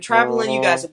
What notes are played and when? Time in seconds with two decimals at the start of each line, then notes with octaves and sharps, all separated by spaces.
0.11 B2
0.45 C3